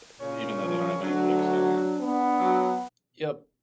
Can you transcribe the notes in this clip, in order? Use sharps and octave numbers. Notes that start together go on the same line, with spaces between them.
A#2 C#3 A#4 C#5
F3
D2 F#3 D4
B3
F#3